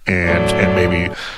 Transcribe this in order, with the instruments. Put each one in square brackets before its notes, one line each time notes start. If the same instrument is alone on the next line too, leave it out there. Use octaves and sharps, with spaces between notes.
[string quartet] F#2 A2 F#3 [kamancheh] A4 D5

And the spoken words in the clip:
and and maybe